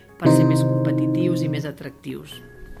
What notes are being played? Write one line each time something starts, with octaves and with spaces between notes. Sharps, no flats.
C3 D#3 E3 D#4 C5